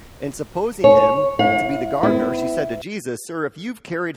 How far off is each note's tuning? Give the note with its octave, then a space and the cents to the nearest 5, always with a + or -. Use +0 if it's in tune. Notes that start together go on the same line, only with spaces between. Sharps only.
C#5 +0 G#5 +40
E4 +0 F5 +45
B3 +45 E4 +0